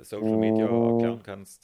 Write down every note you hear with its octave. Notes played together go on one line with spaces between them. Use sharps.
A2
A#2